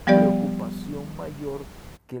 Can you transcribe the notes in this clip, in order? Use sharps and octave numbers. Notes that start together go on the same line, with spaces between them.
F3 G3 B3 G4 D5